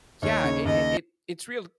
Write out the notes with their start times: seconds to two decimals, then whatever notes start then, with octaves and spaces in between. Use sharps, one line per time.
0.22 D#2 C#5
0.44 C#3
0.65 D#2 D#5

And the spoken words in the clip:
yeah, it, it it's real.